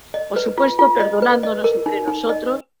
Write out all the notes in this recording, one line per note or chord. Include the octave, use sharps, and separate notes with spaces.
D#5
B4
F4
F4
D#5
B4
D#5
A#4
D#4
D#4
D#5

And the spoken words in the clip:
Por supuesto, perdonándonos entre nosotros